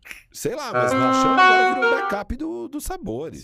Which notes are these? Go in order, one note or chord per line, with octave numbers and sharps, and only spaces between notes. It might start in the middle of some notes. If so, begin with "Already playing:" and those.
B2
C4
F#4
A#4
G4